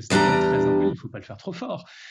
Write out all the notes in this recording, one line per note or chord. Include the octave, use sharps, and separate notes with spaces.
E2 G3 D4 G4 A#5